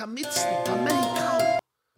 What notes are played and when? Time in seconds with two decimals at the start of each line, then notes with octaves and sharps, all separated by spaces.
0.23 D4
0.36 F3
0.66 B2
0.90 F4
1.03 A#4
1.16 E4
1.39 F5